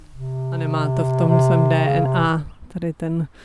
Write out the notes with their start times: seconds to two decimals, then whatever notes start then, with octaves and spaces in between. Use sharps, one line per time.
0.12 C3
1.28 C3
1.86 C#3
2.05 C3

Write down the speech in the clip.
A nemá to v tom svém DNA, tady ten,